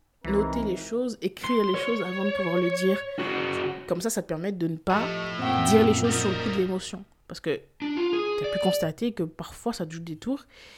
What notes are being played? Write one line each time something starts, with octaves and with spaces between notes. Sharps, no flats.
C2 E3 G#3 C4 D#4 A#4 C#5
C6
C#5
C#3 F#4
A2 F3 G4 D#5 A5
F#2 A#2 C4 E5 F#5 G5
F3 G3 D#4 A#4
D4
F4
G#4
D5